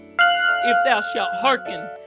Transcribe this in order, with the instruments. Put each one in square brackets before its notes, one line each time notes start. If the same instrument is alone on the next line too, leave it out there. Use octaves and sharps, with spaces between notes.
[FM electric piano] F5 F6 F#6